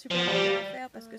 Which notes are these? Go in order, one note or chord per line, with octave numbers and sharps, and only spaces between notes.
F3
G3